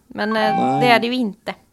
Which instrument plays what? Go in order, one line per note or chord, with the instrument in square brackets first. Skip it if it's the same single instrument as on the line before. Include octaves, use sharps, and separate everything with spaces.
[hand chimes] G6
C#6
G5